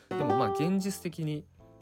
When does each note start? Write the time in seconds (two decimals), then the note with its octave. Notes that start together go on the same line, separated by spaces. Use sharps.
0.11 F#3
0.20 D4
0.30 G4